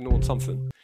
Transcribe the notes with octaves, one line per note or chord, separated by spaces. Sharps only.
C3